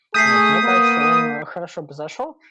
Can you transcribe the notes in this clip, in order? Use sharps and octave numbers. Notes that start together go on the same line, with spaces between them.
A3 G#4 D#6 G6 B6 C7
A#3 B3